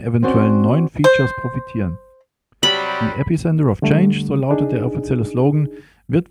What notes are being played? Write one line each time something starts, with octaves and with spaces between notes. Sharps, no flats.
C4 C#4 F#4 C5 D5
C5
C3 F#3 G3 B5
D3 G3 A3
D4 D#4 G#4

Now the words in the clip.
eventuellen neuen Features profitieren. Die Epicenter of Change, so lautet der offizielle Slogan, wird